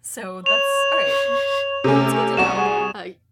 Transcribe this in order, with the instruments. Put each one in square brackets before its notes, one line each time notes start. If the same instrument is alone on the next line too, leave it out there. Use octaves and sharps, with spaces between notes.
[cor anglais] C#5 [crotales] F7
[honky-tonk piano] C3 A3 C#4
[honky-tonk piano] C2 F#4 C#6 [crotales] E7
[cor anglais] G#4